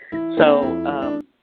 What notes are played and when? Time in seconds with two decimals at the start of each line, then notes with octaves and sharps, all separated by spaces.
0.12 E3 E4
0.37 A#3 C4 D4 A4
0.62 F2 E4
0.88 E3 A3
1.02 D4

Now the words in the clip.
So um,